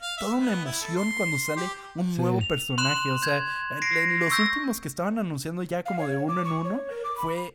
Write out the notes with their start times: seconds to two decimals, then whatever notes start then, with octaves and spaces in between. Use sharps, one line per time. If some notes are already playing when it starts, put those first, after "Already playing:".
0.02 F5
0.18 E5
0.38 B3
0.65 E4
0.81 A4
0.96 C6
1.57 G4
2.41 F7
2.78 C6 F#6 E7 F#7
3.22 G6 G#6
3.82 A#6 C7 D7
4.30 C#6 E6 G6 A#6
5.86 F5
5.99 C#5
6.28 D6
6.44 C#6
6.64 C#5
6.90 A#4
7.04 D6
7.17 B5